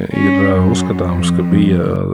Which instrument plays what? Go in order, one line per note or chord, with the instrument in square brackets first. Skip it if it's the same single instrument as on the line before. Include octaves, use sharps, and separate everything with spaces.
[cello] C#4
F#2
F2